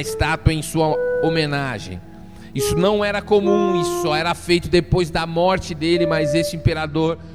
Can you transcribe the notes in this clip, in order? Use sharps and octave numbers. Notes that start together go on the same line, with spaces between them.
A4
B4
G#4
F4
D5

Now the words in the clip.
estátua em sua homenagem. Isso não era comum, isso só era feito depois da morte dele, mas esse imperador